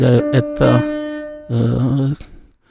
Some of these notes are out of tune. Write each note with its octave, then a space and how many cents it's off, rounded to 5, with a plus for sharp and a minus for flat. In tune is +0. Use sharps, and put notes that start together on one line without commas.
D4 +15
D4 +40